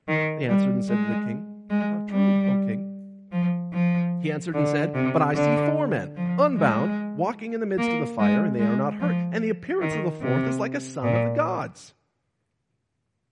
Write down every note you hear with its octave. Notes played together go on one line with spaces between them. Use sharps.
D#3
G3
G#3
G#3
G3
F3
F3
D3
C3
D3
F3
G#3
A#3
G#3
G#3
F3
D#3
C3
A#2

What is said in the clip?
They answered and said to the king, oh, True, O king. He answered and said, But I see four men, unbound, walking in the midst of the fire, and they are not hurt. And the appearance of the fourth is like a son of the gods.